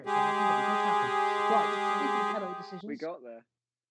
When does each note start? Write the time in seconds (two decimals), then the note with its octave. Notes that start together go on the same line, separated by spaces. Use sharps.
0.06 G#3 G4 G#4